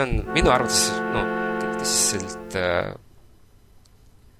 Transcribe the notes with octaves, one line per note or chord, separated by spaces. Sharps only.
F3 A3 F#4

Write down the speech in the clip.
on minu arvates, no tõsiselt äh,